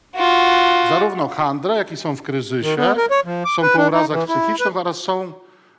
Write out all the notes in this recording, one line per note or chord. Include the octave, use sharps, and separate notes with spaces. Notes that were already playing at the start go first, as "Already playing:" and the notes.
F4 F#4
D#3
B3
A#4
C#5
F3
D6
B4
D4
D#4
E3
E4
B4